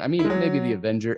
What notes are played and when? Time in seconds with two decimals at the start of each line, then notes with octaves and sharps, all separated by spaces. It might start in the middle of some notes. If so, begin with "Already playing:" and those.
0.19 E4
0.25 G#3
0.30 F#3